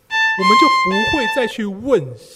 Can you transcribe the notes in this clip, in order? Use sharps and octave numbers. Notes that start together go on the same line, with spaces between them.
A5
C6
A5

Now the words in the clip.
我们就不会再去问，